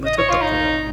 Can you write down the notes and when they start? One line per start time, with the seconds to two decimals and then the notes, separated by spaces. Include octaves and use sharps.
0.06 D#5
0.18 C#5
0.29 F4
0.41 D#4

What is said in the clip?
まあ、ちょっとこ